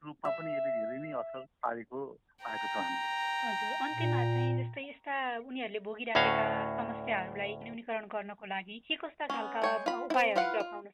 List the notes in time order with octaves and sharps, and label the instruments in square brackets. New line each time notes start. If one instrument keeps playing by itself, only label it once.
[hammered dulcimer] E5
[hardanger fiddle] G5 A#5
[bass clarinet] A#2
[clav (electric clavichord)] D2 A2 C#4 F#4 F5
[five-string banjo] B3 C#4
G#3 C#5 G5
F4 B5
C4 E4
E4 F4 B4 F5 F#5
F4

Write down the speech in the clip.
रूपमा पनि यसले धेरै नै असर पारेको पाएको छौँ हामीले। हजुर अन्त्यमा चाहिँ जस्तै यस्ता उनीहरूले भोगिराखेका समस्याहरूलाई न्यूनीकरण गर्नको लागि के कस्ता खालका उपायहरू चाहिँ अप्नाउन